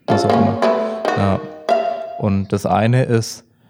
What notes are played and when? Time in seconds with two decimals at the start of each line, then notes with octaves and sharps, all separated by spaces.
0.08 C#4 F4 A4
0.30 A#3 B3 C#4
0.62 A3 B3 E4
1.05 D#3 F#4
1.69 E5 F5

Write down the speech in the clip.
was auch immer. Na, und das eine ist